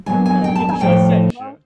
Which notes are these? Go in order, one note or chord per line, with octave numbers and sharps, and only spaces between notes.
A#2 F#3 B3 D4 G#5
G#5
G5
A5
G#5
A2 F3 A3 G5